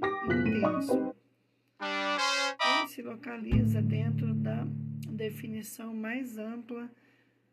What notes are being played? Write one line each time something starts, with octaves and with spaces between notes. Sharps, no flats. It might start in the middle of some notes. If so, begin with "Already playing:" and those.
G4 D6 A#6
F#1 B2 F4 F#6 B6
A2 D#7
D#4 D5 D#5 C#6 D#6
C#4
C4 D#4 G4 B4 C5
G3 D4
C#4 C5
D#5 E5 G5 A#5 B5 D6
A2 D3